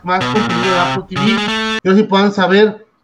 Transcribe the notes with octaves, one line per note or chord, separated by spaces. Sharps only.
B2
A#2
A#2
C3
C#3
G3
G#3
A3